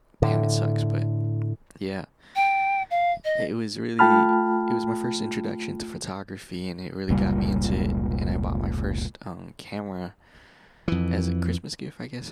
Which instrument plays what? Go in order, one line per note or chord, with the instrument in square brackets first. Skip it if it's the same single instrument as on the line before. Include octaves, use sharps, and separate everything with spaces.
[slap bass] A2 D3
[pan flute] G5
F5
D#5
[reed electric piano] A3 F4 G5 A5 B5 F6
[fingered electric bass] F1 C#2 A#2 G3
[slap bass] F2 E3